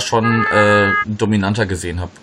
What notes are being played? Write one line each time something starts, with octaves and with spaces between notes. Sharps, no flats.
G#4
A4
G#4
A4
G#4
G#4